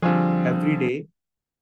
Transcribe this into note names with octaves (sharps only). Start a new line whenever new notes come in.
D3 F3 G3 C4 F4 G#4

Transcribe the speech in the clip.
every day.